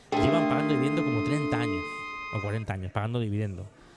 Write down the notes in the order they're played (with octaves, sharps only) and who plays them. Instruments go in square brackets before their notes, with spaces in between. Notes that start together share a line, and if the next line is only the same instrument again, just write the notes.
[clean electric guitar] D3 [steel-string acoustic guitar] A3 A#3 [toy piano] G4 G5 [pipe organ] C6 D#6